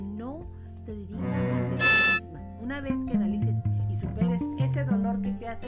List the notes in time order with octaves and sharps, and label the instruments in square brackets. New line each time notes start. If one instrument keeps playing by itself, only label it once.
[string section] F#2 B2
[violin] E6 A6
[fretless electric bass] C4
G#3
A2
G#2
D1
F3
D4
C3
G3